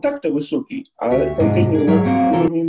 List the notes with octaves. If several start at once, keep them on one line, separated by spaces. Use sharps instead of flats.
D2 F#4 G4 E5
G#2 C3 D4 D#5
G#4 D5
G#2 F#3 G#4 A#4 C#5 E5
A#3 C4 F#4 F#5
C3 E3 F4 A4 A#4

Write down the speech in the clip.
так-то высокий, а контейнер над уровнем